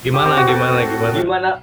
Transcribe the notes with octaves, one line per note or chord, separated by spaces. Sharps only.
G4
C4
F#4
A4